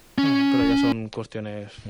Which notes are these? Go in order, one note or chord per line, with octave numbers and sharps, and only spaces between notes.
C#4